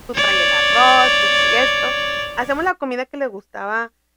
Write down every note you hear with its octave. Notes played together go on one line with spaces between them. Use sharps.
C#5 D5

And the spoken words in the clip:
Tú traes el arroz, tú traes esto. Hacemos la comida que le gustaba